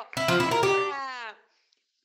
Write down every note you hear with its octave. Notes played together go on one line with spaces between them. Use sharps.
E4
F3
E4
A#4
G4